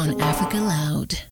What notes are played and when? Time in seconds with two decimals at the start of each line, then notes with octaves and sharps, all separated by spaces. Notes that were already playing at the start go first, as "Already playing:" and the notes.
0.04 B2 G#3 C4
0.22 D3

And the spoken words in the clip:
on Africa Loud.